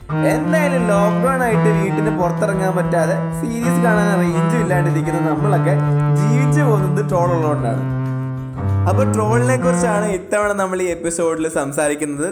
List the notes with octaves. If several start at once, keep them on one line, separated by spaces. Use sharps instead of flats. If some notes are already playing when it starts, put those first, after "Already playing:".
D#3
F3
E3
D#3
E3
F3
E3
D3
D#3
D3
C3
G2
G#2
B2
F3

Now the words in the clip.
എന്തായാലും ലോക്ക്ഡൗൺ ആയിട്ട് വീട്ടിന് പുറത്തിറങ്ങാൻ പറ്റാതെ സീരീസ് കാണാൻ റേഞ്ചും ഇല്ലാണ്ടിരിക്കുന്ന നമ്മളൊക്കെ ജീവിച്ചു പോകുന്നത് ട്രോൾ ഉള്ളതുകൊണ്ടാണ്. അപ്പോൾ ട്രോളിനെ കുറിച്ചാണ് ഇത്തവണ നമ്മൾ ഈ എപ്പിസോഡിൽ സംസാരിക്കുന്നത്.